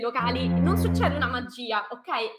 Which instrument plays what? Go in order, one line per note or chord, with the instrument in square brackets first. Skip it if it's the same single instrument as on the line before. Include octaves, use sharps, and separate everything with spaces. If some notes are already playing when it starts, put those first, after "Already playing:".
[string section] F2